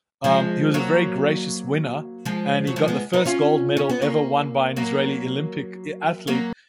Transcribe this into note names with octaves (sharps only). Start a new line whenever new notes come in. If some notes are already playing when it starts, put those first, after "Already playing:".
F3 G#3
F#3 A#3
F3 G#3
F#3
F3 G#3
G#3 B3
B3 D#4
C#4 F4
C#4
B3
A#3 C#4
F#3 A#3
F#3 A#3